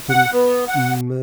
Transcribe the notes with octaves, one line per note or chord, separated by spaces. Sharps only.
F#5
B3
F#5